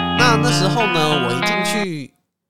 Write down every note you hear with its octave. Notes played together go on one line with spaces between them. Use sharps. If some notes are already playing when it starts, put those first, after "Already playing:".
Already playing: F2 G#4
D3
F3
B3
F3
G#3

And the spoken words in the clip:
那那时候呢，我一进去